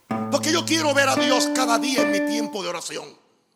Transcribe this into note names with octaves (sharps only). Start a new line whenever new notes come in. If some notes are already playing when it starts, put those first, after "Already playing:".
A2
D4
D4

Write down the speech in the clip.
porque yo quiero ver a Dios cada día en mi tiempo de oración.